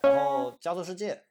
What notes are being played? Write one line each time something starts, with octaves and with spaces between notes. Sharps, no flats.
C#4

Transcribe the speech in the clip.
然后《加速世界》